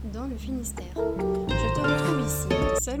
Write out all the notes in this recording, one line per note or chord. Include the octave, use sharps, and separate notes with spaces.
E4 A4 A#4
F#3 G4
A1 D#3 C5 A#5
D3 D6 F6
D#2
A4 C#5 D#5